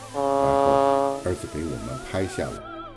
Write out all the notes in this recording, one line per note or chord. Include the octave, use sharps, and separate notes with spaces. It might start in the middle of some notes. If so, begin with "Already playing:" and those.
C#3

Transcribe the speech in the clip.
然后儿子给我们拍下了